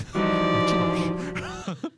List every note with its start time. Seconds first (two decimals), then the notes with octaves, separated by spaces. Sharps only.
0.15 E3 F3 G3 D#4 E4 F#4 D5